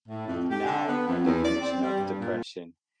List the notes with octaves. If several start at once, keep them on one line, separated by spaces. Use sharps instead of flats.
A2
F2
G4
D3
B3
F2
E2
D5
C4
G3
G2
A#2